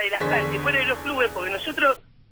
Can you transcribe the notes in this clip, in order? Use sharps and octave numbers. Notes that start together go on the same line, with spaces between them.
E2 D3 G#4 C5 C#6 B6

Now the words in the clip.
de las canchas y fuera de los clubes, porque nosotros